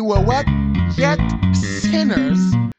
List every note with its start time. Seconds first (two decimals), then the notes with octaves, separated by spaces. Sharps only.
0.15 D1
0.30 A2
0.47 C#2
0.78 F2
0.98 E3
1.18 A1
1.42 F#2
1.62 G2
1.84 G#3
2.17 C4
2.30 F#3
2.52 A#2